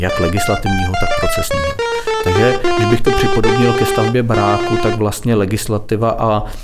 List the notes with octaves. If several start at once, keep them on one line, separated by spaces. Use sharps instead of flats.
D5
F5
G5
F5
D5
E5
C#5
A#4
A4
A4
G4
F4
G4
A4
G4
F4